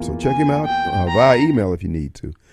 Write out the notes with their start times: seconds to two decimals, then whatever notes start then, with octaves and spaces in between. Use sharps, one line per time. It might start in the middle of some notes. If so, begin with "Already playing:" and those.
Already playing: E2 E3 A#3 F4
0.24 G#5
0.66 G5
1.08 A#5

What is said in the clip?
So check him out uh, via email if you need to.